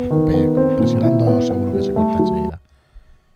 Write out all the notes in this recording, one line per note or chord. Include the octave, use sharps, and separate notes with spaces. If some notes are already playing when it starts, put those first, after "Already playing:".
Already playing: B3
D#3
B3
C4
A#2
E4
B3
B3
G3
A3
F#3